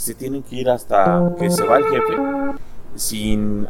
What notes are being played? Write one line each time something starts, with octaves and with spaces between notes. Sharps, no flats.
F3
F3
A4
C#4